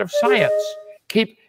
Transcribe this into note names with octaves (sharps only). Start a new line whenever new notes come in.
D5
G#4
D#5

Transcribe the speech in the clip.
of science. Keep